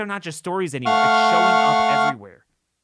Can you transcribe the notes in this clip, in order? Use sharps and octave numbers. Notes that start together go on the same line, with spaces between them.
A3 F5 F#5 C#6 F6